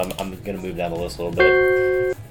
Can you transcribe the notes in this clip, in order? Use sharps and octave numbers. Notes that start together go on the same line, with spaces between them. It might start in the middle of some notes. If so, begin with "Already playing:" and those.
F#4 C5 G6 C7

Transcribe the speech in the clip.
I'm, I'm gonna move down the list a little bit. I